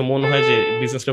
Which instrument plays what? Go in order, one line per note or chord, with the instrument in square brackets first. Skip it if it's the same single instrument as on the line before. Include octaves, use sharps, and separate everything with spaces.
[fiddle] A4